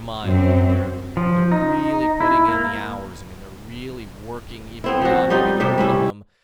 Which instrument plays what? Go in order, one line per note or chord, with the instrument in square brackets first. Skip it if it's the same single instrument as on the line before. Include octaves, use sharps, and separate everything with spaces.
[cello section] F#2 C4
[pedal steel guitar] F3
D#4
E4
A#3
[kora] B3 C4 E4
F3 F#4
G3 D#4 F4
G2 C3 G3 E5
G3 C#4 E4